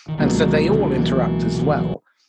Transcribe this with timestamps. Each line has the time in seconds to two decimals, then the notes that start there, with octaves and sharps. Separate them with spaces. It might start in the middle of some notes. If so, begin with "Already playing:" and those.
0.08 D#3
0.17 C#2 B2 D3 F#3 A#3
0.45 D#3
0.71 D3
0.98 C#2 B2 E3 F#3 A#3
1.55 C#3
1.62 D3
1.69 D#3
1.77 B2 E3 F#3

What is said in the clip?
and so they all interrupt as well,